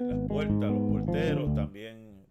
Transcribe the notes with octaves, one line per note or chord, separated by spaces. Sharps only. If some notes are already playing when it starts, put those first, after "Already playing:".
Already playing: B3
G#1
G#3
G#2
B3
G#1
F3
D3
D2